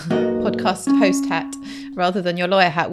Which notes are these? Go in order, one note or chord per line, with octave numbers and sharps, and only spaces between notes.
B1 G#2 A#3 B3 F#4 D#5
C#4